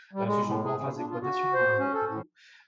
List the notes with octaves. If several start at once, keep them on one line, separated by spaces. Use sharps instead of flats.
G3
G#3
A2
G#4
C#3
D4
F4
F#4
C5
C#4
A4
A2